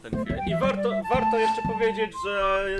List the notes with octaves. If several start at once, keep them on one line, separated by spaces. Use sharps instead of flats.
A3 C5
E5
G3
G5
E3 E5
G3 D5
D5
E5
A5
A3
G3
C6
D6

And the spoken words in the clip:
ten film. I warto, warto jeszcze powiedzieć, że